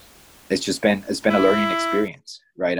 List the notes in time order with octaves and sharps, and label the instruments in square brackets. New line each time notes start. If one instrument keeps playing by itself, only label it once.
[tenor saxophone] E4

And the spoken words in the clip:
it's just been it's been a learning experience, right?